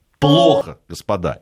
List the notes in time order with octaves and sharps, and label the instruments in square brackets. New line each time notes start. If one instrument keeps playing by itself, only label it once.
[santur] C#4